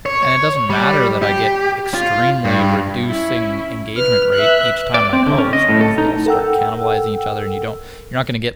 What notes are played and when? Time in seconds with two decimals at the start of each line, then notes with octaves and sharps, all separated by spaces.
0.06 C#5
0.23 C#5
0.70 G3
1.22 G4
1.94 F4
2.45 G2
3.07 C#4 E4
3.97 B4 F6
4.34 E5 F#6
4.94 D5
5.13 C4
5.26 D3
5.38 C#4
5.53 D#5
5.69 A2
5.81 A4
5.98 D#4
6.26 A4 A#4 F#5 G5 E6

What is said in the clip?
and it doesn't matter that I get extremely reducing engagement rate each time I post, right? Because they all start cannibalizing each other, and you don't, you're not going to get